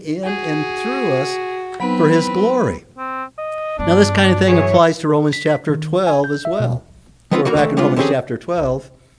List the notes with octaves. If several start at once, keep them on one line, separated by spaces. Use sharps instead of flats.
F#4 G#4
F#3 B3 C4 D#4 B4 B5
C4
D#5
G2 B3 D4
E3 F#3 G#4 C#5
A4
B6
D#3
G#5
G6
E5
B2
F3 G#3 B3 C4 E4 F4
C#3 E3 A#3 F#4 A#5
D#3 E3 A3
G3 G#3 B3 D4 F4
D3 E3 C4 C#4 G4 G#4